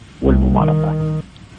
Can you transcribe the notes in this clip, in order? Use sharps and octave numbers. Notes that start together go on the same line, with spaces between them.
C2
D#3